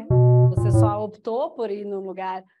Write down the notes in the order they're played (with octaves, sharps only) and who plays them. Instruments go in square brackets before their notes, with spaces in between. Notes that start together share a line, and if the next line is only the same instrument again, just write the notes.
[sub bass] B2
A#2
A2